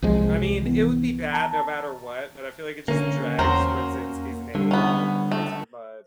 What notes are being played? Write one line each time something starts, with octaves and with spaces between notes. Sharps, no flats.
C2 F3 G#3
E3 B3
A5 A#5
D3 A#3 C#4
E2 F#3 A#4 C5
D3 G3
B3 C#4
A3